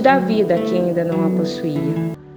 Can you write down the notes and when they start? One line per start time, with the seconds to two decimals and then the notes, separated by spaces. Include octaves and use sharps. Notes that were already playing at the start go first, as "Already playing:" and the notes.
Already playing: G3
0.09 F#3
0.33 B3 E4 A4
0.57 A3
0.80 G3
1.12 F#3
1.28 B3 E4 A4
1.75 E3 A3
1.96 E3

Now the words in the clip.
dar vida a quem ainda não a possuía.